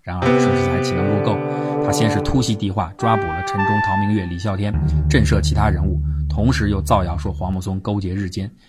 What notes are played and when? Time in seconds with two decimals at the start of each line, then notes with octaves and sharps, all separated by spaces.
0.22 C3 B3
0.96 D3
3.01 G4
3.58 A5
4.73 D2 D#3 F#3